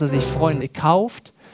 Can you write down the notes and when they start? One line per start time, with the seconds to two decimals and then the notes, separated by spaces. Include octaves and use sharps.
0.09 C4
0.13 C2 B2 G3 B3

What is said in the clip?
er sich Freunde kauft,